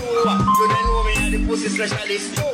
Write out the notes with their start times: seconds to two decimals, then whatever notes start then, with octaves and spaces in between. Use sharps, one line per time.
0.16 D#6
0.47 C6
1.09 E7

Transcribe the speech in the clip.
don't know me, I'm the pussy specialist.